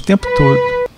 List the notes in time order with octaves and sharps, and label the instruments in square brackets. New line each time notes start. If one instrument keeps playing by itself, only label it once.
[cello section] B4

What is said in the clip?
o tempo todo.